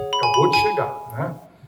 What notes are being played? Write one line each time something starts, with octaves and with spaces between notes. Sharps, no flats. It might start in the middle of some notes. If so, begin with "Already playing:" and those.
Already playing: G#4 C#5 F#5
B5
G#5
B5
G#5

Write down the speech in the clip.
Acabou de chegar, né?